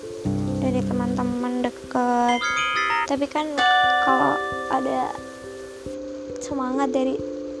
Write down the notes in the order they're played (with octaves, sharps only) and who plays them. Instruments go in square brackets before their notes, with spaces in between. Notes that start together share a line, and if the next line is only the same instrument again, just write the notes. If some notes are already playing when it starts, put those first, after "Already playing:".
[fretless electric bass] C2 G2
[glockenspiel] B5 C7 G7
D#6 F6 G#6 C7 C#7
D#6 D7 D#7 F#7 G7
D#6 E6 A6 B6 C7
A#5 A#6
[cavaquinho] D5 F#5